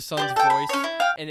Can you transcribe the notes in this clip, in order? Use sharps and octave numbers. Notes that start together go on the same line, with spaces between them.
G4 C5 D5
A4 G5
B5
C#4 C#5
E4
F5 G5